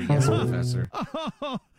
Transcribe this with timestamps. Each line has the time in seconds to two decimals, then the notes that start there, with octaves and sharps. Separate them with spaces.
0.10 D3
0.18 C3
0.28 A2
0.38 B2